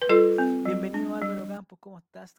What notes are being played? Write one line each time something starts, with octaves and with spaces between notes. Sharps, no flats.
B4
G3 F4 A4
C4
G3
D4
G3